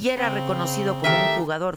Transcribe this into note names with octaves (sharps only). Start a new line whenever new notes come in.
C#3 C4
D#3 A3 G4 E5